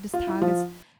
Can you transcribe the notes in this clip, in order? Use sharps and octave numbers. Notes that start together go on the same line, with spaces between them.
F4
E4
F3 F4